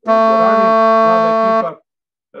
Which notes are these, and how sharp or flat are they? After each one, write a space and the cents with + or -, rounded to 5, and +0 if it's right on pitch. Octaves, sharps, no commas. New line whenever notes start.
A3 +25